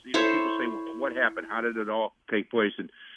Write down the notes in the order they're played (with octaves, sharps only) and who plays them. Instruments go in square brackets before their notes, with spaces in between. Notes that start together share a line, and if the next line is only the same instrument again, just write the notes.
[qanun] E4 A4 C5 C#5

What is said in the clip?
You know, people say, well, "What happened? How did it all take place?" And